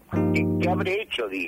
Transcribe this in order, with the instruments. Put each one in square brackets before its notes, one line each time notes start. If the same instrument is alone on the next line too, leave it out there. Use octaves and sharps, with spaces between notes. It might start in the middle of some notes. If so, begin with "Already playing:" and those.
[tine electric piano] G2 F3 A#3 D#4 G4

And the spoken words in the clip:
que, habré hecho,